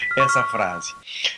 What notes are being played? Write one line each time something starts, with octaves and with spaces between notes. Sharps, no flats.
B6
F6
C#6
F6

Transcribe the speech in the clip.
essa frase.